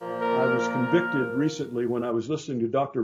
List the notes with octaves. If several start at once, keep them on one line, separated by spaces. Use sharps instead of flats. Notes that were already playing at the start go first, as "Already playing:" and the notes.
Already playing: A#2 F3 A#3
A#4
A#4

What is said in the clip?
I was convicted recently when I was listening to Dr.